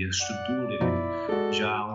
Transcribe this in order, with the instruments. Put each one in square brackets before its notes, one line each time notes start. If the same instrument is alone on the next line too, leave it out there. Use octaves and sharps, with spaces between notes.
[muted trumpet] D5 [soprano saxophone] F#5
[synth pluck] B2 F3 D#4 [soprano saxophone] E4
[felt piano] G#3 F#4 [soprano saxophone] A4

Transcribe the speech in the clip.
e a estrutura já há